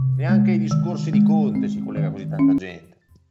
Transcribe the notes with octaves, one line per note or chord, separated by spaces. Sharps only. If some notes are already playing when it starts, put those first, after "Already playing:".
Already playing: C3
G#3
D#3
G#3
C4
D#3
C#4